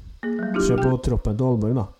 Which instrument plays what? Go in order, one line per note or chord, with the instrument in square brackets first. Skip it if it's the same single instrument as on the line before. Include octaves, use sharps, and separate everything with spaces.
[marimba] A#3 G#4
F#3 G3
D4 E4 F4 G4
G5 G6